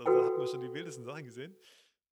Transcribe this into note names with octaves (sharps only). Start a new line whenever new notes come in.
F#4 A4 B4 F#5 G5